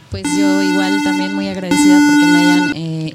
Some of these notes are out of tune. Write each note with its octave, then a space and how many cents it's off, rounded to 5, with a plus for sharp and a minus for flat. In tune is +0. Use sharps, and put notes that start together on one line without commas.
D4 +0
D4 +0